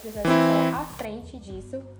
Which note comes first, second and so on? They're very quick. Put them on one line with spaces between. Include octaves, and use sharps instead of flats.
E3 C4 E4